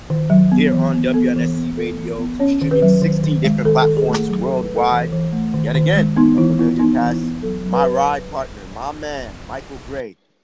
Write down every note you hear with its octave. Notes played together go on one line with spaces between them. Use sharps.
D#3
F#3
B3
E3
B3
B3 A4
E3
B3
B3 A4
E3
B3
C#4 C#5
D#3
B4
F#3
D#3
D#3
G#3
D#3 A4
A4
D#3
G#4
A3
G#4
F#3 G#4
F#3 A4
B4
A3
A4
E3
E3
A3
D#3
D#3
G#3
B3 D#4
E3 E4
B3 E4
B3 D#4
E3
E4
B3
F#3 A4
F#3
B4